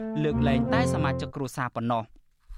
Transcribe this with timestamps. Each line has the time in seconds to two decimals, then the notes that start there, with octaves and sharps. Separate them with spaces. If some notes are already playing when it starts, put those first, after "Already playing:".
Already playing: A3
0.29 D2 C3 A#3
0.67 F2 C3 C4